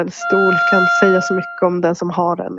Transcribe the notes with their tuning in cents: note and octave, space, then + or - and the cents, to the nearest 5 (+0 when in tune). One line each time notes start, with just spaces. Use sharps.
F5 -10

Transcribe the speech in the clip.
En stol kan säga så mycket om den som har den.